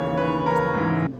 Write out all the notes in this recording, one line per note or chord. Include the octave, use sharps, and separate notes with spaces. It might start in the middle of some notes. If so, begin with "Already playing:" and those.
Already playing: D#2 C#3 E3 C#5
B4
A#4
G#2 E3